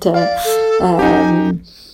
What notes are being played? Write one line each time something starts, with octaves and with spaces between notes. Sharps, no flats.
D5 F5
A4
D#4 G4 G#5